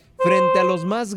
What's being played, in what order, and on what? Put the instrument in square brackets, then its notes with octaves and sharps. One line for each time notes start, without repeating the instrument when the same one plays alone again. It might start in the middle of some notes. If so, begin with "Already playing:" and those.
[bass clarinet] C5